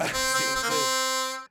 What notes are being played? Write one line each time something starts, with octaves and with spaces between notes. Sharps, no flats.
C4
C4
C4
A#3
C4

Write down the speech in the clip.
sí. Entonces,